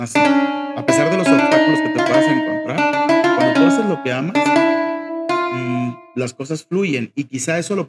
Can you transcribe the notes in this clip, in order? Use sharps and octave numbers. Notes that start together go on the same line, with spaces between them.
D4
C#4
E4
C#4
D4
D#4
F4
E4
D#4
D4
D4
E4
F4
D#4
C#4
D4
D4
E4
F4